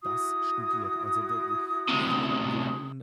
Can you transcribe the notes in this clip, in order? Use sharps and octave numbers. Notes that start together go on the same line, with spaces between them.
E4 F#4 D#6
D2 C3